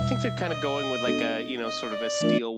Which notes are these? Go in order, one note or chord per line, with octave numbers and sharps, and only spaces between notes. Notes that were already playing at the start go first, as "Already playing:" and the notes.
Already playing: E2 B2 G3 E5
D#5
G#3 B3 D4 F#4 A4
D#5
D5
E3 A3 D4 F4 A#4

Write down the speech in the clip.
think they're kind of going with like a you know sort of a steel